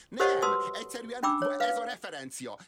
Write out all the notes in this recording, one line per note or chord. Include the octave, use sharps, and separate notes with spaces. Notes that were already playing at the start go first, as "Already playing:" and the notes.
G4 A#4 C5 C#5 D#5 F#5
F#4 B4 A5 C6 D#6 E6
C#4 D4 G5 B5 D6 E6
C#5
B4 F5